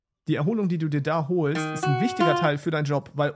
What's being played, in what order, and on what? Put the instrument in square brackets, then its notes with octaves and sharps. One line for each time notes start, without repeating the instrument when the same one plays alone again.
[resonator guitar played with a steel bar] D#3
F#4
F4